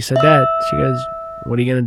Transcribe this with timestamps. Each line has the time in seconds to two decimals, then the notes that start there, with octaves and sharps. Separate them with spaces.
0.16 E5 E6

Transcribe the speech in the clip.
"So, Dad," she goes, "What are you going